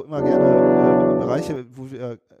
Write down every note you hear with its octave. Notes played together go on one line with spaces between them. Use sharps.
E2 C#3 F#3 D4